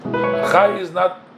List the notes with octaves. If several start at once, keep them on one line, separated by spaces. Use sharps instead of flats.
B2 G#3 E4
B4
C#5
E5
C#5